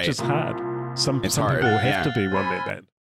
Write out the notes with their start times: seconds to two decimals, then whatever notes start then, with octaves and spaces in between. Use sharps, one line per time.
0.18 C2 A#2
1.62 F5 F#5 F6 F#6 A6
2.32 C4 G#5 B5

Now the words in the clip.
which is hard. Some it's some hard. people have yeah. to be one man band.